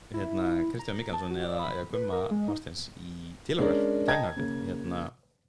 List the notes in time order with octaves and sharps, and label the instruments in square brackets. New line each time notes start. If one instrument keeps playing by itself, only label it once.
[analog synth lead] E4
A#5
A5
F#4
D5
B5
B4
A#4
G#3
D#4
[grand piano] G#3 C#4 D4 A#4
D#5 G5 A5 A#5 G#6
C#3 A#3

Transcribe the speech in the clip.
hérna, Kristján Mikkalsson eða, eða Gumma Hásteins í til okkar í tæknarfið hérna,